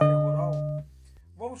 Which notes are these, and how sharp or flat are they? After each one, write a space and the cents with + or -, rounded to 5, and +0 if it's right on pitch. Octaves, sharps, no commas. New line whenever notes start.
D3 -5 D#5 -30